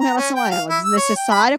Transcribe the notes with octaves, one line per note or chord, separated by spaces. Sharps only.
A#5
C#4
G5
F5
E4
E6
C#5
G5
B5